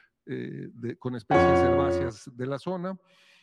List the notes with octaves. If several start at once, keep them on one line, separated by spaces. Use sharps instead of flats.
F2 C#4 C#5 F#5